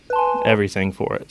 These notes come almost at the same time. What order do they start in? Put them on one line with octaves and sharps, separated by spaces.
B4 A5 C6 G#5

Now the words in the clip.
everything for it.